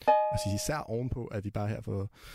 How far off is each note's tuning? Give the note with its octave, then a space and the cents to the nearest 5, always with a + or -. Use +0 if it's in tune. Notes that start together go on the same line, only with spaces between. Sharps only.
D#5 -20 G#5 +35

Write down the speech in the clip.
Og så især ovenpå, at vi bare her for